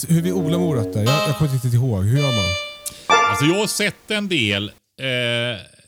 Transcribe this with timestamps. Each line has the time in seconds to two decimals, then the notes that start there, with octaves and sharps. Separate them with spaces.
0.15 F#2
1.06 G#3 C5 E5
2.16 D5
3.10 A#4 F5 A5 D6